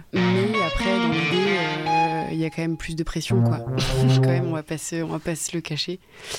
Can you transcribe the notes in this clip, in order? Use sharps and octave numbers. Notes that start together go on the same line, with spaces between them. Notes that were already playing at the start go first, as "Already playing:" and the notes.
A#2
C#5
A#3
D3
G#4
F3
G#5
A#2
C3